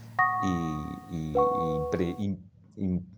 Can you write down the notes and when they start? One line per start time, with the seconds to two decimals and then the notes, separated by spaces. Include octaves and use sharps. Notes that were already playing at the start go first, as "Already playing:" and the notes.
0.19 F#5 C#6 D#6 A#6
1.35 B4 F#5 C#6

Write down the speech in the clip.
Y, y-